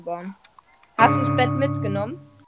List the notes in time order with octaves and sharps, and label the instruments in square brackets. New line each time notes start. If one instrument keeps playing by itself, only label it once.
[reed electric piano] G#2 C#3 D4 C#6 D#6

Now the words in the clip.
bauen. Hast du das Bett mitgenommen?